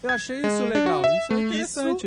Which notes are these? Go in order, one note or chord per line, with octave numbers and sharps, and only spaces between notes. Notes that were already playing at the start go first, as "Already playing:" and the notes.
G#6
G#3
D4
F#4
E5
A3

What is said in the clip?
Eu achei isso legal. Isso é interessante.